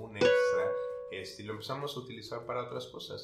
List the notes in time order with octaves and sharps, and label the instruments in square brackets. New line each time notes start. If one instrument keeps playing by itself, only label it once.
[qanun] B4 C#5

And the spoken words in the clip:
un extra, este, y lo empezamos a utilizar para otras cosas.